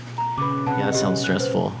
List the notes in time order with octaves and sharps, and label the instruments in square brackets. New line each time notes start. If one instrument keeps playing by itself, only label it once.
[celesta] A#5
[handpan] C#3 B4 [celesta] B5 D6
[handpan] C3 B4 F#5 [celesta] A5
[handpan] C#4 [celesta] G4 D#5
[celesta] F#6
B4 C5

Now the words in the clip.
Yeah, that sounds stressful.